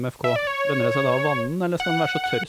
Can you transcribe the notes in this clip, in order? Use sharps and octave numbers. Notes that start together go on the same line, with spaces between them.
E5
D5
C#5
F#5
F#5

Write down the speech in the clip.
MFK, lønner det seg da å vanne den, eller skal den være så tørr